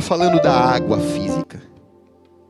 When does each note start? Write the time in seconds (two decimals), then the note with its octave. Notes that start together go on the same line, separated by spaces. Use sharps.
0.20 F5
0.28 E5
0.37 D5
0.45 E2 D3 F3 C5
0.90 D4
1.29 C4